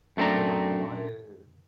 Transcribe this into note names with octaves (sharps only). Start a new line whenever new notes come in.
F#2 A3 C4 D4 A#5